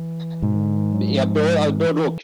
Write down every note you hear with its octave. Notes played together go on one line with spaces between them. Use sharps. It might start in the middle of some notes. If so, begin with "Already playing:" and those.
Already playing: E3
G#2 B2
D#3
D3
D#3
F#3
F3
D#3
E3